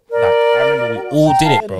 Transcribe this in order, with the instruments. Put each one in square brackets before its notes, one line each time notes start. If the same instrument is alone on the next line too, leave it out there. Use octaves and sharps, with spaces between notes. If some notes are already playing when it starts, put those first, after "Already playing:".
[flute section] A#4 D5
G5 A#5
F5 A5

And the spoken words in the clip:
Like I remember we all did it, bro.